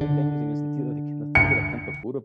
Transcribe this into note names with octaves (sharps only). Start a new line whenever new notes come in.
D3
C#7